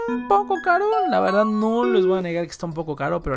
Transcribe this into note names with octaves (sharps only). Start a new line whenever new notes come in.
B3
G#6
F#5
C#6
F#4